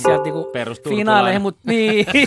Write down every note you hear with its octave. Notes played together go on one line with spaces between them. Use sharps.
D#4 G4 A4 C5 B5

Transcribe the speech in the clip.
sieltä niinku finaaleihin, mutta niin,